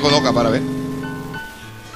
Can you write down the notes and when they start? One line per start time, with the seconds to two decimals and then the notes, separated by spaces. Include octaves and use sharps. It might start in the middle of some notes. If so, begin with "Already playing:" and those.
Already playing: F2 C3 D#3 G#3 B3 C6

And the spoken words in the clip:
conozca para ver.